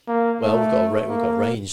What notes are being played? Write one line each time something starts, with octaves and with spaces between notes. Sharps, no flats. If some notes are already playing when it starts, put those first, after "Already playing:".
A#3
A3
A#3